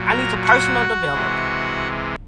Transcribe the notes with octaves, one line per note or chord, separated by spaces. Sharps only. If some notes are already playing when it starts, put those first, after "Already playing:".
Already playing: A#2 F#3
A#4 A#5
F#4 F#5
C3 E3 G#3